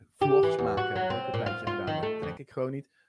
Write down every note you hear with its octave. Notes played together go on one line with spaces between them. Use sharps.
G4
E3
E2
F#4
F#3
C4
A#2
F4
F4
D#3
A3
F2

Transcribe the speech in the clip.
Vlogs maken heb ik ook een tijdje gedaan. Dat trek ik gewoon niet.